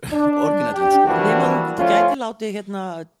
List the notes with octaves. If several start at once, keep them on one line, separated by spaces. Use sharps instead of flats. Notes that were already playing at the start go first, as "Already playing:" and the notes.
D4
G4
E3 F3 G3 A#3 D4 F#4
F3 A3 C#4 F4